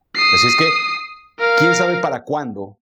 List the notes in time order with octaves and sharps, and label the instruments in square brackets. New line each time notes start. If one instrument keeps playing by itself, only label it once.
[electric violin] D#6 C7
A#4 F5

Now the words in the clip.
Así es que, quién sabe para cuándo